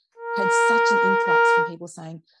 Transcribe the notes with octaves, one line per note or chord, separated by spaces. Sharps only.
A#4
A#4